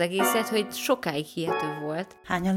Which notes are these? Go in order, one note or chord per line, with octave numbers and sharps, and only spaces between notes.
B3 F#4 D5 F5 F#5 A#5
F#4 A4 C#5 G#5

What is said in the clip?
egészet, hogy sokáig hihető volt. Hányan